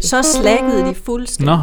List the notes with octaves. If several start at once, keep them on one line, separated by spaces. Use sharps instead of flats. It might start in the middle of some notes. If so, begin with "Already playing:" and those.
D#4
C4
C4